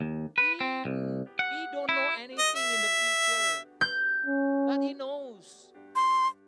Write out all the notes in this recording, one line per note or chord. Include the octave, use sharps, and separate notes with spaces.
D#2
B4
C4
C2
F#5
E4
D#5
E5
G6
C#4
C6